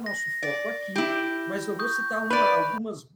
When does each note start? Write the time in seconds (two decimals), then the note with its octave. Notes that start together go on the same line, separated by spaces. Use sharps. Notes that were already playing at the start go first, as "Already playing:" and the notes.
0.06 A#6
0.43 D5
0.96 E4 G4
1.79 C#6 D#6 G6
2.30 B4 D5 B5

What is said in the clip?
nosso foco aqui, mas eu vou citar uma, algumas